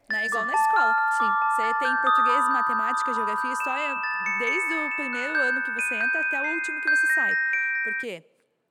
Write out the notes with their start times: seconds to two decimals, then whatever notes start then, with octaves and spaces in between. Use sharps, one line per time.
0.11 A6
0.32 D6
0.54 A5
0.76 F6
0.98 F6
1.20 D6
1.42 A5
1.63 A6
1.85 G6
2.07 D#6
2.29 B5
2.51 G6
2.73 G6
2.94 D#6
3.16 B5
3.38 G6
3.60 E7
3.82 E7
4.04 A6
4.26 C#7
4.47 C#7
4.70 A6
4.91 E7
5.13 F#6
5.35 G6
5.57 G6
5.79 D#7
6.01 G6
6.23 D#7
6.44 C7
6.66 D#7
6.88 G6
7.10 A#6
7.31 A#6
7.53 D7
7.75 A#6